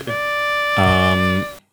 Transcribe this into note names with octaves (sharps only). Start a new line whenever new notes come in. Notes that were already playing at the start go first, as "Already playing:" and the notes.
D5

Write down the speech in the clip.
Okay. Ähm,